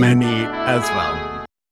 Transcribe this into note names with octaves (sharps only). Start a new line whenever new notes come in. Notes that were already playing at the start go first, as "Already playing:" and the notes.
Already playing: B2 A3
D4
E4
G#4